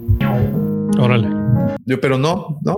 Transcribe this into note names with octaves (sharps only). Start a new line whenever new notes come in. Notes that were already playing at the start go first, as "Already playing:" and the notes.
Already playing: A#2
G#2 C#3
B2
C#3
G#2 D#3
G#3
D#4
C#4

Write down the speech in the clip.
Órale. Yo, pero no, ¿no?